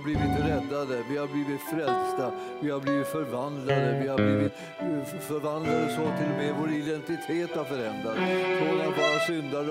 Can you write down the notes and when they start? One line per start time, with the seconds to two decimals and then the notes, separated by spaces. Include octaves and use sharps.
0.14 D#2 G#2 C#4 F#5
1.87 F#4
2.87 C#5
3.69 C#3
4.18 G#2
5.65 B2 A4 F5
6.05 C#3 F#3 E4 D5 A5
8.15 F#3
8.96 E5